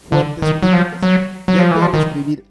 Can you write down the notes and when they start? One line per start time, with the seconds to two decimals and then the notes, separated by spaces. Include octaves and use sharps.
0.12 D3
0.42 D#3
0.63 F#3
0.73 F3
1.03 F#3
1.48 F#3
1.59 F3
1.71 E3
1.82 F3
1.94 D#3